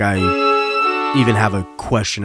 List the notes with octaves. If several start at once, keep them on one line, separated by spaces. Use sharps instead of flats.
C#4 G#4 E6
D4 F#4 A4